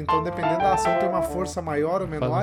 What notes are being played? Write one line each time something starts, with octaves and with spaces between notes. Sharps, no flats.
A3 A5 C6
F3
E4 F5 A5
D3 G5
A3 A5
E5 G5
F3
E4
D3